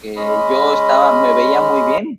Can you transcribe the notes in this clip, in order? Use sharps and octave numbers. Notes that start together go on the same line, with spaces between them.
G#3 C#4 D#5 B5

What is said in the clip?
que yo estaba, me veía muy bien,